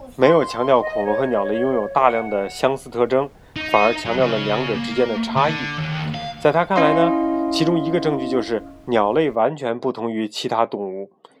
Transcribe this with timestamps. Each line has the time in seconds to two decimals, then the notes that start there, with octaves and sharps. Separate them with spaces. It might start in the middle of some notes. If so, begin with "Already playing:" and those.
0.21 C6
0.80 D#5
1.04 C#5
2.02 F#5
3.56 D#4
4.06 F#3
4.20 C#3
4.75 A#3
5.36 D3
5.78 D#2
6.14 F5
6.76 C#4 E4 D#5 F5 C6